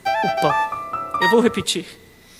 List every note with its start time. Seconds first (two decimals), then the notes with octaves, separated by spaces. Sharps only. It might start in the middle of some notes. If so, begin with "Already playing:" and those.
0.06 E5 G5
0.15 A5
0.22 G5
0.28 E5
0.37 G5
0.50 A5 D6
0.72 D6
0.93 E6
1.14 D6
1.21 A#5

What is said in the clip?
o pão. Eu vou repetir.